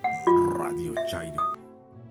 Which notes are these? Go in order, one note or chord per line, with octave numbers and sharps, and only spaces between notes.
F#5
F4
E5
D#6